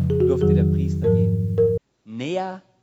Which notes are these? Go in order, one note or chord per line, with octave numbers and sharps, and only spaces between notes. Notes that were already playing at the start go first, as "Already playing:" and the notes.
Already playing: F2 C#3 F3
G#4
F#4
F2 D#3 F#3 G#4
G#2 F3 A#4
A#4